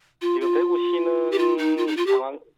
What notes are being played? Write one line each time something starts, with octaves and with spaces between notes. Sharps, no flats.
F4
F4
G4
F4
D#4
F4
D#4
F4
G4